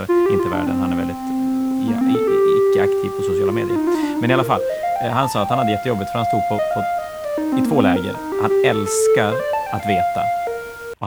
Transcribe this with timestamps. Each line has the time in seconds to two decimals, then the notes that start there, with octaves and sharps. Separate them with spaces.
0.09 F4
0.26 G4
0.40 F4
0.53 D4
0.66 C4
1.88 A#3
2.01 C4
2.15 A4
2.28 G4
3.49 F4
3.70 F4
3.76 D#4
3.87 F4
3.95 D#4
4.03 D4
4.16 D#4
4.29 F4
4.43 A#4
4.56 C5
4.70 D#5
4.83 F5
4.96 G5
5.10 A#5
5.23 A5
5.37 G5
5.50 F5
6.59 D#5
6.71 F5
6.98 D#5
7.25 D5
7.38 D#4
7.52 C4
7.65 A#3
7.78 C4
7.96 A#4
8.14 D#4
8.32 G4
8.50 G4
8.68 A4
8.86 A4
9.31 C5
9.40 D5
9.53 A5
9.66 G5
9.80 F5
10.47 A#4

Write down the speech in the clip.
det, inte världen. Han är väldigt eh, icke-aktiv på sociala medier. Men i alla fall, eh, han sa att han hade jättejobbigt för han stod på, på, i två läger. Han älskar att veta. Och